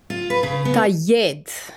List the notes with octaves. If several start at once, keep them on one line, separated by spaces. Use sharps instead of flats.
F4
B4
C#3
B3